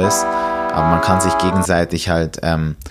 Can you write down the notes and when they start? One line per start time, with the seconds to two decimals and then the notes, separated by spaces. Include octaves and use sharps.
0.02 G3 B3 E4
0.76 C#4 E4 G#4
1.50 A3 D4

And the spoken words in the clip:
ist. Aber man kann sich gegenseitig halt ähm,